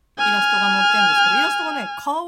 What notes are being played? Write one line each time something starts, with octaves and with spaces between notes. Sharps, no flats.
G#5 F6